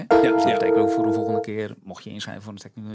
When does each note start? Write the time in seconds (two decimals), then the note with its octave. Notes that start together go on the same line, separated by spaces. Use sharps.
0.11 E4 A4 A#4 F5